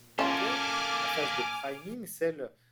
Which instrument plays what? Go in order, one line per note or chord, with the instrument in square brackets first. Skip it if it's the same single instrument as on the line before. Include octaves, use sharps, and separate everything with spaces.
[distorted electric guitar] A#3 A4 [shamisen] C#4 F4 [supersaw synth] G#5 D6 F6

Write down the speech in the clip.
immunitaire, la phase de priming, celle